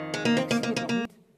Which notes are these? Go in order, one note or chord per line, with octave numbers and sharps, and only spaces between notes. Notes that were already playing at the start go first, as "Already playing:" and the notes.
Already playing: F2 D#3
G#3
A#3
C4
A#3
A#3
A#3
A#3